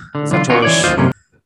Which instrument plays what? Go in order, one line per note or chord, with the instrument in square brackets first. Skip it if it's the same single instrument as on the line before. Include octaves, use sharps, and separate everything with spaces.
[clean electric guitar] D3
B1 D3 E3 F4
B3 C#4 D#4 F4 F#4 A#4
E3 C#5 D5
F4 C5 D#5
F#2 A2 C3 E3 A#3 C#4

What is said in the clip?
zacząłeś